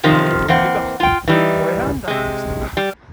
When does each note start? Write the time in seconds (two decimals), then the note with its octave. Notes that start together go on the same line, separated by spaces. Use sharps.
0.03 F#2 C3 D#3 F3
0.48 E3 A#3 C4 F#5
1.00 F4 G5
1.28 E3 G3 D#4
2.08 C3 G#3
2.77 G3